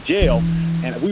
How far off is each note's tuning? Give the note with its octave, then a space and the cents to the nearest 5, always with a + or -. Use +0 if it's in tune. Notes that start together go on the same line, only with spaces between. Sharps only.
E3 +15 D4 +0